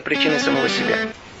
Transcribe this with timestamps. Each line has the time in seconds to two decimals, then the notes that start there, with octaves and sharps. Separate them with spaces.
0.15 C#4
0.29 B3
0.42 C#4
0.55 B3
0.68 G3
0.77 B3
0.86 A3